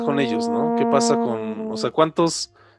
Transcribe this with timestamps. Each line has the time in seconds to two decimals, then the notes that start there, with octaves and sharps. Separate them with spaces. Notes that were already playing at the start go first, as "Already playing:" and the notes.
Already playing: A#3
1.28 A3
1.56 A3